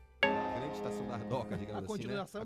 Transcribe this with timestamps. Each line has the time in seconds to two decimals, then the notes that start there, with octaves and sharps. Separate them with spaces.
0.23 F2 G#2 G#3 G#4 C#5 A5